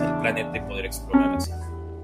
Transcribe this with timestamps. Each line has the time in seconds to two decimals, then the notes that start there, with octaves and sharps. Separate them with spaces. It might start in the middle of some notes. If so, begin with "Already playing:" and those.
Already playing: E2 C#3 E3 D4
1.14 C#4